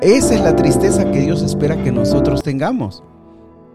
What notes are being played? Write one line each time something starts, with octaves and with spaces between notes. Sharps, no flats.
E4
C2 D4 F4
A4
G4
B2 F4
C4 E4
B2
E4
G2 D4 F4
D3
G2
C2
C3
D4
C2 E4
F4